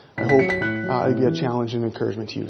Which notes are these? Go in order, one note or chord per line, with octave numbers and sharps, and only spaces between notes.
A2 B6
B6
F#3 C#7
B6
A2 F#6
F#3
A2
E3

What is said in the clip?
I hope uh, it'll be a challenge and encouragement to you.